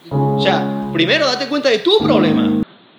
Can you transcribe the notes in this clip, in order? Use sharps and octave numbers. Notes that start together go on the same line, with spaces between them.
C#3 G#3 C#4 F4
G#2 D#3 A#3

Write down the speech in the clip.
O sea, primero date cuenta de tu problema.